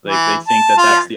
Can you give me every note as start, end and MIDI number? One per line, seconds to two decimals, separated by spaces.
0.07 0.35 52
0.48 0.76 81
0.78 0.98 65